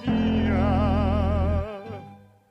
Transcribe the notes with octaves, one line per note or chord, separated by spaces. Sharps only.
E1 A3 C4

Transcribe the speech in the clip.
dir.